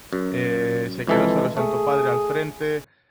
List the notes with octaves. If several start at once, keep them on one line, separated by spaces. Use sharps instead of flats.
F#2
F2 E3 G#3 A4
A3 G#4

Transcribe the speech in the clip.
eh, se quedó solo Santo Padre al frente,